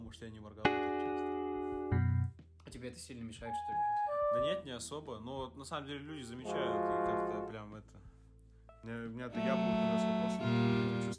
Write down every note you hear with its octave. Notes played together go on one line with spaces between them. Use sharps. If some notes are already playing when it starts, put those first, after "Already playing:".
D4 F#4 G#4
F#2 B2
G#5
D5
F3 G#3 F4 F#4
F#3 A3
A#2 G3 F4